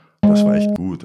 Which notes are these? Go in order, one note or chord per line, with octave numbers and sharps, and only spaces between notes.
G#3